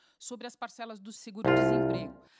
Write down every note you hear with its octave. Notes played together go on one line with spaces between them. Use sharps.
C2 F4